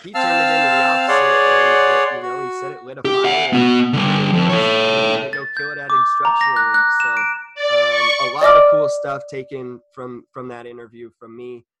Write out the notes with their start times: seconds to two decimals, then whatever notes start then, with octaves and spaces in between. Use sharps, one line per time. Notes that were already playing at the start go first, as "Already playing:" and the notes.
0.15 C4 F5 A5 E6 F6
1.08 G#4 C#5 D5 F#5 C6
2.23 F#4
3.05 G4
3.24 E5 F#5
3.53 B3 F#4
3.93 D3 G3
4.34 F2
4.49 A4 C#5
5.33 A6
5.57 G6
5.90 D6
6.25 A#5
6.41 A#6
6.56 F#6
6.74 F#6
7.00 E7
7.17 D7
7.55 D5
7.89 C#6
8.41 D5 D#5 D6 F6